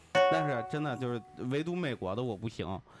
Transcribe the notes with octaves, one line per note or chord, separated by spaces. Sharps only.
F#4 C#5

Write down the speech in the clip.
但是真的就是唯独美国的我不行，